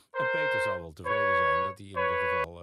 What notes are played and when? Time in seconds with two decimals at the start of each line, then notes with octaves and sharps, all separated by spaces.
0.14 A#4 C5
1.05 B4 C#5
1.96 B4 C#5